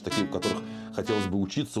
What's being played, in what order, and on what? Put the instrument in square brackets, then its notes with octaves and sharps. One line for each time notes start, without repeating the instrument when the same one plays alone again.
[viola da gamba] C#3 C#4 [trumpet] E4
[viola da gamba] A2 A3 [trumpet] E4
[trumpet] B3